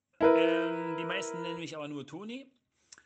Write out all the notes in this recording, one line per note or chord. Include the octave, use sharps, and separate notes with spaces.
E4 A#4 B4